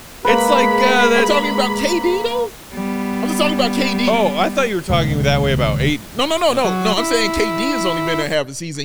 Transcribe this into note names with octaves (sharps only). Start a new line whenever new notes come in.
G#3 A#3 B4 B5
G3 B3
D#1 C#2 C#3
F#3
E4